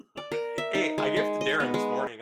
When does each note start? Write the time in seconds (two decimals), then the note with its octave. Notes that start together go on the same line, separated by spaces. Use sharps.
0.17 D5
0.32 A#4
0.58 E5
0.75 D#4
0.98 G#3
1.17 G#3
1.41 D#5
1.60 B3
1.74 G#3